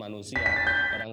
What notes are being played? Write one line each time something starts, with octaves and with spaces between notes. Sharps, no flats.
B6
B6
A6
G6